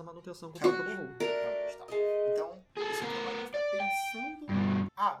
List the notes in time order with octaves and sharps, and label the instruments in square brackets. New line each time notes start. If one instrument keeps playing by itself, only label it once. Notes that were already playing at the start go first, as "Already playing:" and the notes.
[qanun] F#4
[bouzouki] A3 D4 [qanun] A#4
[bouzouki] G#3 A3 D#5
[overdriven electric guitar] G#4 A4
B3 A#4
D5
G5
G2 B2